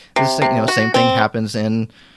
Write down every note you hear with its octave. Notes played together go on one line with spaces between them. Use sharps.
C3
C3
F#4
C4